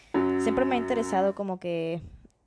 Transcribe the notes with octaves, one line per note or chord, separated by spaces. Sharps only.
F#2 F#3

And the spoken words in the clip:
siempre me ha interesado como que